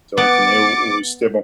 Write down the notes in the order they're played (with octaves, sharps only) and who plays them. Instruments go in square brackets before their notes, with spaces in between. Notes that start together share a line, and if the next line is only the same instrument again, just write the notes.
[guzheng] B3 [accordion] D6 [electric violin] A6 C#7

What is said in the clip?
Então, que nem o, Esteban